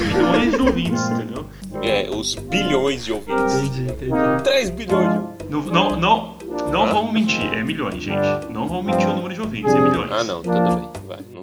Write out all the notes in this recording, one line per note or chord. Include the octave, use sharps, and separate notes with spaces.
A#2 F3 A#3 D4
A#2 G#3 C4 F4
G#2 D#3 G3 C4
C3 F3 G#3 D4 F4
G3 C4 G4 A#4
C3 D#3 A#3 D#4
F3 G#3 D4 F4
G3 D4 G#4 C5
F3 A#3 D4
F2 D#3 G#3 C4 F4
G2 D3 G3 D4
G2 F3 C4
F2 C3 G3 D4 G#4
F3 A#3 D4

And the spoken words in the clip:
milhões de ouvintes, entendeu? É, os bilhões de ouvintes. Entendi, entendi. 3 bilhões de ouvintes. Não, não, não, não Ah. vamos mentir, é milhões, gente. Não vamos mentir o número de ouvintes, é milhões. Ah, não, tudo bem. Vai, não